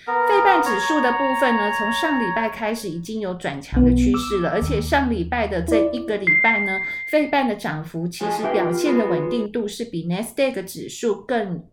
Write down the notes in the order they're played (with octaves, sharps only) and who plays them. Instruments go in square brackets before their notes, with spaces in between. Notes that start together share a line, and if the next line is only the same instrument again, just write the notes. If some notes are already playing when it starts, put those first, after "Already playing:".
[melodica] B3 A#4
C#5 A#5
[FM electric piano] B1 B3
D6 E6
D#2
E4 D5
[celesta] C7
[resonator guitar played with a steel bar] F3 F#3 G#3 [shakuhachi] G#5
[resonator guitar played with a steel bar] A#3 B3 G4 [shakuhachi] E5
[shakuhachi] F4
[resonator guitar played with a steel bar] F#3 G#3 B3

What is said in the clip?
费半指数的部分呢，从上礼拜开始已经有转强的趋势了，而且上礼拜的这一个礼拜呢，费半的涨幅其实表现的稳定度是比纳斯达克指数更